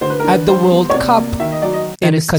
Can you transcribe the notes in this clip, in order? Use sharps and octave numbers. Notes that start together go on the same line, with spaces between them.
D3 C5
B4
A#4
D4 B4
G3 C5
B3
C#5
C3 D5
A#3
D#3 E5
D#5
F#3 D5
D#5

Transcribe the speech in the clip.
at the World Cup That in is true.